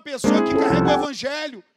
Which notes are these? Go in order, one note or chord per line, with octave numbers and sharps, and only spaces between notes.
G#3 A#3 C4 D4 C5
E4 G#4
C#4 F4 A4
C2 F3
D4 G4 F#5 G#5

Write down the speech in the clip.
pessoa que carrega o evangelho.